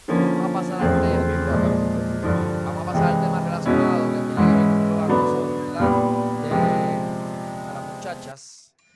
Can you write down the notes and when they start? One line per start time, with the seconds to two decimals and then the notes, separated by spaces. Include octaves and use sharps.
0.08 D3 F3 A#3 C#4
0.79 E2 C#3 F3 A3 C4
1.51 A#2 F3 G#3
2.23 G2 D3 F3
2.94 C3 E3 G#3
3.66 B2 G#3 C#4 E4
4.37 G#2 E3 G#3 C#4 E4
5.08 D3 F#3 B3 D4
5.80 A#2 G3 B3
6.51 C3 F3 G#3